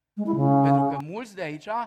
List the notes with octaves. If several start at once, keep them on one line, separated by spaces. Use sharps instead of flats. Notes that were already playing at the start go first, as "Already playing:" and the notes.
G#3
E4
C#3